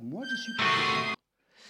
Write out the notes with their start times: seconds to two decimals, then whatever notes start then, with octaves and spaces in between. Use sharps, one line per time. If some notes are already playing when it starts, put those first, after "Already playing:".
0.23 G6
0.59 C3 D#3 A3 F#4 D#6 C7